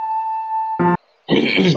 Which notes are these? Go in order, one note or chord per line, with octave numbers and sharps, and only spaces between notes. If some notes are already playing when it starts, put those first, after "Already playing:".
Already playing: A5
F3 A5